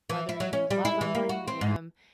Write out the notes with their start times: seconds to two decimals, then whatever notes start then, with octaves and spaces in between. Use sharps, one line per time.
0.10 E3
0.29 E4
0.40 F#3
0.53 C#4
0.70 G3
0.85 E4
1.01 E3
1.15 A#3
1.29 F#4
1.48 C4
1.61 G#2